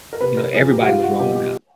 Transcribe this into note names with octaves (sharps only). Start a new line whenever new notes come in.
A#4
C3 B4
A#4
F3 G#4
G4
F#4
G3 F4
F#4
B2 G4
G4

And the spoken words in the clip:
you know, everybody was rolling out.